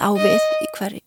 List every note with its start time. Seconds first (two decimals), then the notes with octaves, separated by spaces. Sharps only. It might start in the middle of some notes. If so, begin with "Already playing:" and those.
0.16 D#5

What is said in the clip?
á við í hver,